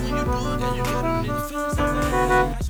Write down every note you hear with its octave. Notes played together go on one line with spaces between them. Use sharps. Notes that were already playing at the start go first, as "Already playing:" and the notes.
Already playing: B2 F#3 A3
D4
B3
D4
B3
B3
D4
B3
E4
D4
D4
D3 B3 D4 E4
D4
F#4 B4
F#4 B4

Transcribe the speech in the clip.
When you do it, girl, you got them niggas feeling so bad.